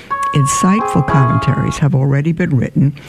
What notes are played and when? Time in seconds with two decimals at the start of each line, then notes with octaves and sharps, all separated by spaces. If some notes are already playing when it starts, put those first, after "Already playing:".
0.10 C#5
0.78 C4 G#4
1.08 C#4 E4 G#4
1.29 F5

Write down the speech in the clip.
Insightful commentaries have already been written,